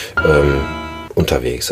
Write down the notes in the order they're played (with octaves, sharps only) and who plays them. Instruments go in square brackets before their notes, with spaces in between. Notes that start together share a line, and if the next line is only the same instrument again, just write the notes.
[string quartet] D#2 E4 [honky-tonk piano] F6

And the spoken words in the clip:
ähm, unterwegs.